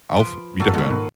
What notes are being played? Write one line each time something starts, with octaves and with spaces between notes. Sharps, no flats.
F3 B4 C6 D7
D#3 F#3 A4 F5 G#5
A#2 D#3 G#3 A3 B3
G#2 B4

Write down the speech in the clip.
af Wiederhören.